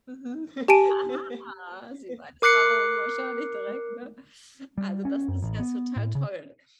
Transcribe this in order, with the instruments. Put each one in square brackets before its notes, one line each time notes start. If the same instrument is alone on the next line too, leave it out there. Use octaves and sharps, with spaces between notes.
[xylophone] G4 G#5 A5 D7 D#7
[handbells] A#4 D6 F#6 C7 C#7
[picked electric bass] G3
C#4
F#2
A1
B3
A2
C#3